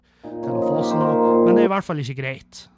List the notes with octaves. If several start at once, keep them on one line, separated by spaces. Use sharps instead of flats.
A#2 D#4
C#4
F3
D#4
A#3
G4
C5
A#2 A#4
A#2
F3